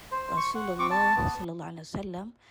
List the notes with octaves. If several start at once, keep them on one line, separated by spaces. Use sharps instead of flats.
C5
C#6
F#5
C4 C#6 D6
A5
B3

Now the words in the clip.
Rasulullah sallallahu alaihi wasallam